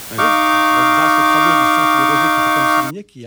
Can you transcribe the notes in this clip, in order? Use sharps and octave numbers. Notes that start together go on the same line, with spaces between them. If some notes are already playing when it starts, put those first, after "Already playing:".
D#4 F5 C#6 D6